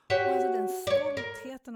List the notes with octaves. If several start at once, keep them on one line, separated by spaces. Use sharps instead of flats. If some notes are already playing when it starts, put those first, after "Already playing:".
F#4 G4 C#5
C#5 D5
A#4